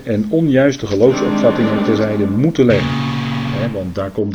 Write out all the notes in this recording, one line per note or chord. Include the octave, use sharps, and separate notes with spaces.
D#3 G3 G#3 C4 D4
A#2 C#3